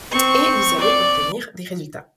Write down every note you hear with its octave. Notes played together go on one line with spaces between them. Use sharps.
C4 C#6
D5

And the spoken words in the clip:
et vous allez obtenir des résultats.